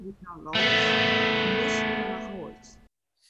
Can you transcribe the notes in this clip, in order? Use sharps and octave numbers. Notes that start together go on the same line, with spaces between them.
A3 B3